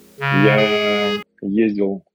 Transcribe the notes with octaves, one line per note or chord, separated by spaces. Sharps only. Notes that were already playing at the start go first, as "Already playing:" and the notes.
C#3
G#4